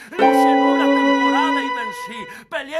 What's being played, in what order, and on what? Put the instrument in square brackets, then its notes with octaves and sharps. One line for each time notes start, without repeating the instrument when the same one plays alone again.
[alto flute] C#4 [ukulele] A4 C5 G5 [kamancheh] B4 B5